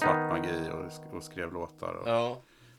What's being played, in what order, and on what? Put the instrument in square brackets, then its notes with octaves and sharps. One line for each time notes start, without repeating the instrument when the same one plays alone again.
[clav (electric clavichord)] D#3 B3 D#4